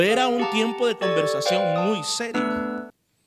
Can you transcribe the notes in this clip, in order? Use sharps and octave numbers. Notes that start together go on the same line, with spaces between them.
G#4 F5
G4 F#5 A5 A#5 D6
G4 A4 D5 C#6 G#6 A6
B4 C5 D5 F5 G5
A5 D#6
A3 B3 D4 B4 E6